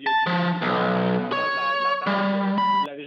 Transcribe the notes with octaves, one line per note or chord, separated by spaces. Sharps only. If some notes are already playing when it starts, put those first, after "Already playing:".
A5
F3
B1
C#5
G3
B5